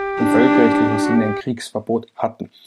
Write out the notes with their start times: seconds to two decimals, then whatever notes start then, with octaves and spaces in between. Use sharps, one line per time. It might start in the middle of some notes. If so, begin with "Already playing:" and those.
Already playing: G4
0.21 D4
1.05 F#4
1.15 G4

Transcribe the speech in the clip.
im völkerrechtlichen Sinne ein Kriegsverbot hatten.